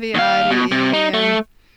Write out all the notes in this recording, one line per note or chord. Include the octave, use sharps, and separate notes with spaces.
D#2 F5
B2
C3
D#4
A3